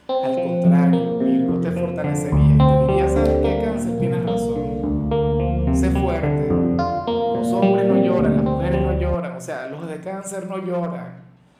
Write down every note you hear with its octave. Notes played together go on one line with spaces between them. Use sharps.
C4
F3
F2
A#3
C3
F2
F3
D3
D2
C4
G3
D3
A#3
A#2
C2
A#3
D3
D2
A#3
F3
C3
G3
D3
F2
F4
A#3
A#2
G3
C3
D2
C4
G3